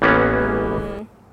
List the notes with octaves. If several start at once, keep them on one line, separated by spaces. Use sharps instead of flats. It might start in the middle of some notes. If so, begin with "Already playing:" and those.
A1 E3 A#3 B3 C#4 F#5